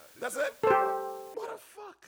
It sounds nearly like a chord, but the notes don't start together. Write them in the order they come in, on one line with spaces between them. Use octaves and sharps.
A4 C5 G4